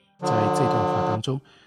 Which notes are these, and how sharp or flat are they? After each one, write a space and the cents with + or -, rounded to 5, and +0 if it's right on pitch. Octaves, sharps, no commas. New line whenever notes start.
D3 +20 F#3 -45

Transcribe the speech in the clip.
在这段话当中